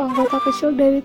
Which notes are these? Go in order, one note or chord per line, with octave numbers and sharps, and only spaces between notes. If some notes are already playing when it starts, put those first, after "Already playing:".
C6
C#6
B5
B4
D6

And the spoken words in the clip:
anggota kecil dari